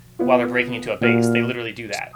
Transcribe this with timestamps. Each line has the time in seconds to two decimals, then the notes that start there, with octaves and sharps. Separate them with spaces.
0.19 B3 F4
1.02 A#2 F#4 F6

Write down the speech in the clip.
while they're breaking into a base. They literally do that.